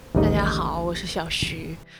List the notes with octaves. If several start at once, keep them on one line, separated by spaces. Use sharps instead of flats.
A1 D#2 C#3 G3 D#4 D#5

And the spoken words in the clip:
大家好，我是小徐，